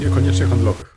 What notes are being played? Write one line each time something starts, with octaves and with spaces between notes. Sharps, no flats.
F#2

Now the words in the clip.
Niekoniecznie handlowych.